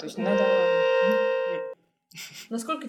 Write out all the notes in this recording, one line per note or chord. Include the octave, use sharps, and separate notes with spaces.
A#4 C5